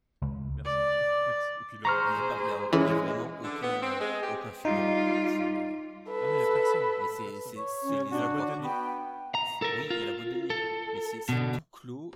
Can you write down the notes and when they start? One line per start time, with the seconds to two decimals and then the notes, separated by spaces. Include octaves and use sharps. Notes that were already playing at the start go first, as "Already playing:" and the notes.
0.22 C#2
0.65 D5
1.85 G#4 C5 A#5 C#6 F6
2.73 E3 G#3 C#4 G#4
3.43 D3
3.63 B3
3.82 C4
4.00 G#3
4.22 G4
4.65 G3 D#4 F4
6.11 A4 B4
7.57 C#5
7.83 C#4
8.11 D4 F#4
8.64 B3 G5
9.35 A#5
9.62 A4 A#4
9.90 F4
10.50 A4
11.29 B2 D3